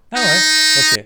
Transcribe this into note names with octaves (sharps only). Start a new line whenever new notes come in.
D#4